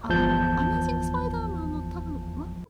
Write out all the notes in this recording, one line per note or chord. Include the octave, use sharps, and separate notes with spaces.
G1 E2 F3 A5 G6